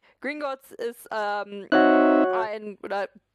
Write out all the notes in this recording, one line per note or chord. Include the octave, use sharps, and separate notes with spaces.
C4 D#4 F#4 C#5 E5 F#6